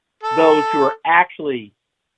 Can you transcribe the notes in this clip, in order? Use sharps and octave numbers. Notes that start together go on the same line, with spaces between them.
A4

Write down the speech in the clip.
those who are actually